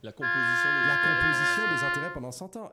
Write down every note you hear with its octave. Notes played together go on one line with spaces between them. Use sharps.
F4 G#6